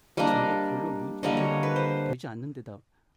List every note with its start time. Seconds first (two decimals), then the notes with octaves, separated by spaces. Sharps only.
0.17 G3 A#3 D4 D#5
1.23 D3 G3 A#3 D#5
1.37 C#5
1.63 B4
1.76 C5